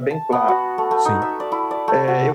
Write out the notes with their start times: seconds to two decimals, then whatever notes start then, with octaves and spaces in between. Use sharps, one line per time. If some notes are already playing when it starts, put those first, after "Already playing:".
0.11 A5
0.32 B3
0.48 F#4
0.78 A3
0.91 A3
1.05 D#4
1.22 E5
1.40 D5
1.52 E4
1.71 D5
1.88 A3
2.08 F#4